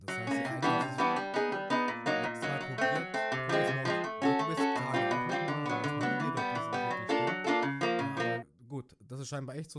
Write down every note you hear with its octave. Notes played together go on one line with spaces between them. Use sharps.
F#3
A#3 C#4
C3
E3 G3 B3 D4
C3
E3 G3 B3 D4
G3
B3 D#4 G#4
G3
B3 D#4 G#4
A#2
F#3 A#3 D#4
A#2
F#3 A#3 D#4
F#3
A3 C4
F#3
A3 C4
C3
F3 G#3 C4
C3
F3 G#3 C4
A3
C#4 F#4 A4
A3
C#4 F#4 A4
B2
G3 C4 F4
B2
G3 C4 F4
D3
F#3 B3
D3
F#3 B3
E3
G3 B3
E3
G3 B3
F#3
A#3 D4 F4 A4
F#3
A#3 D4 F4 A4
C#3
F3 A#3
C#3
F3 A#3